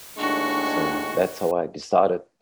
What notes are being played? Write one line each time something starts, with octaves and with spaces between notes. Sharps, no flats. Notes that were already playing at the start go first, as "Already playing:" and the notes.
D#2 A2 G#3 D4 F#4 C#6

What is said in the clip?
So that's how I decided